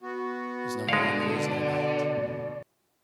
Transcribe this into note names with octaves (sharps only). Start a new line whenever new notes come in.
B3 F#4
B2 D3 G#3 D5 F5